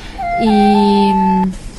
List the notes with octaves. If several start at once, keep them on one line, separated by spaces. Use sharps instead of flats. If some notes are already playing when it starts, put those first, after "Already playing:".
G5
F5
A5
G5
A5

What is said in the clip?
E...